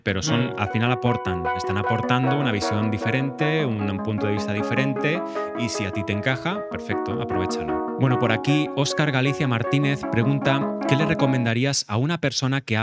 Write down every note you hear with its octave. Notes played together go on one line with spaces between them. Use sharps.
A#3
C#4 E4 A#4 C#5
F#4
B4 F#5
F#4
B4 F#5
F#4
B4 F#5
F#4
B4 F#5
B3
E4 A#4 C#5 F#5
B3
E4 A#4 C#5 F#5
B3
E4 A#4 C#5 F#5
B3
E4 A#4 C#5 F#5
G#3
C#4 G#4
G#3
C#4 G#4
G#3
C#4 G#4
G#3
C#4 G#4
E4
G#4 D#5
E4
G#4 D#5
E4
G#4 D#5
E4
G#4 D#5
A#3
D#4 F#4
A#3
D#4 F#4
A#3
D#4 F#4
A#3
D#4 F#4
C#4
F#4 C#5
C#4
F#4
C#5
C#4
F#4 C#5
C#4
F#4 C#5
G#3
C#4 E4
G#3
C#4 E4
G#3
C#4 E4
G#3
C#4
E4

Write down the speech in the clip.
Pero son, hmm. al final aportan, están aportando una visión diferente, un punto de vista diferente, y si a ti te encaja, perfecto, aprovecha bueno, por aquí Óscar Galicia Martínez pregunta, ¿qué le recomendarías a una persona que ha